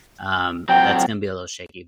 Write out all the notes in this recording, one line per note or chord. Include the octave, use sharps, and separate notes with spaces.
F#3 C4 G5